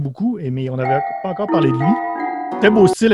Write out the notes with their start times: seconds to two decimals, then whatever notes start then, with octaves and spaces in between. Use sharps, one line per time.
0.82 E5 F5 G5
1.49 E4 A4
1.80 F5 G5 B5
2.15 D4 F4 F#5
2.51 F#3 B3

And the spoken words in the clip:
beaucoup, et- mais on n'avait pas encore parlé de lui. Très beau style,